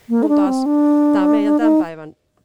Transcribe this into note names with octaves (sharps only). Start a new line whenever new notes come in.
A#3
D#4
D4
C4
D4
D#4